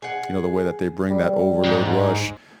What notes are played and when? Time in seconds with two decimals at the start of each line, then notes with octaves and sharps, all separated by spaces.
0.02 G#4 F#5
1.10 G3
1.65 G#2